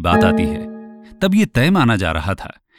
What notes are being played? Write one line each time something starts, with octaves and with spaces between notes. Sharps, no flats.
A3 F#4 D#5 G#5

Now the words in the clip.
बात आती है, तब यह तय माना जा रहा था